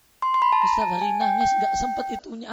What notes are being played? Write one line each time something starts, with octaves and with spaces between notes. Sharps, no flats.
C6
C6
B5
A5
A#5
A5
G#5
G5
G5